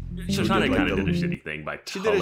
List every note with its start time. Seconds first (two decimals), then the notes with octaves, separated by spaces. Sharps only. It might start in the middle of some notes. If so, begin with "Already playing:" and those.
Already playing: F1
0.11 F2
0.29 D3 G3
0.48 F1 A3
0.68 F1 C4
0.78 D4
0.87 F2
0.97 G3
1.07 D3 F3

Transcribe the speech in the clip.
Shoshanna kind of the- did a shitty thing by She telling.